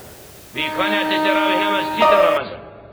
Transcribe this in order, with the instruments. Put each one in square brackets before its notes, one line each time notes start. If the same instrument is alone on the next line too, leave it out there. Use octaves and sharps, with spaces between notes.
[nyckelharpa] D#4
[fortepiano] D5 D#5 A#5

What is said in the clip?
vi klanjate teravih namaz čitav Ramazan